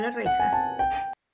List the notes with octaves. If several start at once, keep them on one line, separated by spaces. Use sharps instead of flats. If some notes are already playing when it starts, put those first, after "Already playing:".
Already playing: G#5
F#5
G#5
A5
G5